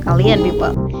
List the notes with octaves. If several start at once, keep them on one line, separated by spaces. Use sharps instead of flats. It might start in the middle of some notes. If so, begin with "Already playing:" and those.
G4
D#4
G#4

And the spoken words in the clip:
kalian, people.